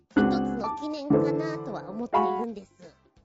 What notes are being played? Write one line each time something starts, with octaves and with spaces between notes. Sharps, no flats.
C#2 C4 D4 F#4 G#4 F#6
A5 D6
D3 E3 A4 C5
F#4 G#4 F5 G#5 B5 C#6